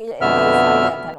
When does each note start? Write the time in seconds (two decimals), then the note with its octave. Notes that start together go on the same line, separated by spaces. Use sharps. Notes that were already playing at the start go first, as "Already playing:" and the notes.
0.21 F2 B2 D3 B3 E5 F6